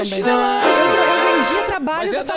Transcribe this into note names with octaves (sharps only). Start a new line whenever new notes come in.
B3
D#4 F4 A4 C5 C#5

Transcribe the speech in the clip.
é também. chinelagem, Eu, né? vendia trabalho Mas da é daí.